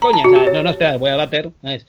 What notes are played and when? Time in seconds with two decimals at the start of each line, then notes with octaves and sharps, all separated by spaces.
0.02 A#5
0.13 A5
0.24 F#4
0.36 G4
0.47 C#5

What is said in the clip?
coña, o sea, no, no, espera, voy a bater,